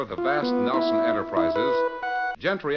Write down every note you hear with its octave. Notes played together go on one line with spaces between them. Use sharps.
F4
B3
E4
E4
B4
F#5